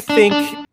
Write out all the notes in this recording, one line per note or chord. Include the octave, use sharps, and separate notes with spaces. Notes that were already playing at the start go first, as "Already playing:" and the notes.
D4
D4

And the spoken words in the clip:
think